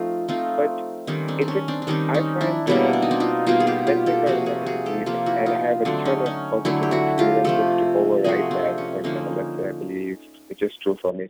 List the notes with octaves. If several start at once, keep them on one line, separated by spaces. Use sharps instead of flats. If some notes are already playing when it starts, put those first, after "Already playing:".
Already playing: F3 A3 C4 D#4 F4
F3 A3 C4 D#4 F4
D#3 G3 C4 C#4 D#4
C4 D4
D4
C#4
C4 D4
D4
D#3 G3 C4 C#4 D#4
C#4 D#4
D4 E4
B2 G3 A#3 D4 E4
D4
D#4
C4 D4
D#4 F4
B2 G3 A#3 D#4 F4
G#4
F4 G4
F4 G4
G4 A4
C3 F3 A#3 F#4 G#4
F#4 G#4
F#4 G#4
G4 A4
C3 F3 A#3 F4 G4
E4 F#4
D#4 F4
D3 F#3 A3 C4 D4
C#4 D#4
C#4
D3 F#3 A3 D4 E4
G4
E4 F#4
F4 G4
C3 F3 A3 G4 A4
C3 F3 A3 F#4 G#4
C4 D4
C#4
D3 F3 A#3 C#4 D#4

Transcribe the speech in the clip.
But if it, I find that, let's say if I have a negative belief and I have a ton of positive experiences to override that, for example, let's say I believe, which is true for me,